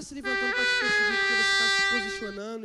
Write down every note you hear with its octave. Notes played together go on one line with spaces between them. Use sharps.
G4
B4
G#4
G4